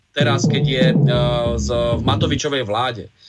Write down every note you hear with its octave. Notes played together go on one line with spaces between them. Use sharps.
A#2
D3
D#1
D#3
C#3
A#1
C#2
A1
D#2
G#2
E2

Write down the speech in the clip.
teraz, keď je uh, z, v Matovičovej vláde.